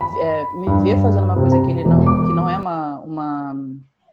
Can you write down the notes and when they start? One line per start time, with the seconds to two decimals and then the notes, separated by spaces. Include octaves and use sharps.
0.01 B5
0.67 G2
1.36 C3
1.52 A#5
1.85 E1
2.06 D6